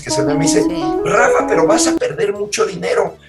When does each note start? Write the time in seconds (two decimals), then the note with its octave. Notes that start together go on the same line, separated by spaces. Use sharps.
0.10 D#4
0.28 C#4
0.45 D#4
0.63 E4
0.82 F#4
0.99 G#4
1.19 C#5
1.27 B4
1.40 C#4
1.54 D#4
1.71 E4